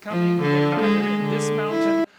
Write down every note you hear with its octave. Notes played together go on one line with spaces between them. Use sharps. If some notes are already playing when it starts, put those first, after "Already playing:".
F3
D3
G#3
D3
E4